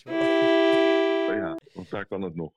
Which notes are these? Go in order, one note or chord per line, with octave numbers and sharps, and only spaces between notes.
E4 G4